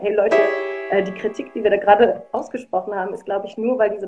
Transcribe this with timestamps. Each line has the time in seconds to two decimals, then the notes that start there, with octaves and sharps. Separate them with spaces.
0.31 E4 G4 G#4 C#5 E5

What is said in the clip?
hey Leute, äh, die Kritik, die wir da gerade ausgesprochen haben, ist glaube ich nur, weil diese